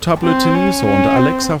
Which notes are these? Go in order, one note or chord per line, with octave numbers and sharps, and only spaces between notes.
C4
C#4
C#4
C4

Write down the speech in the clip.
Tableteniso und Alexa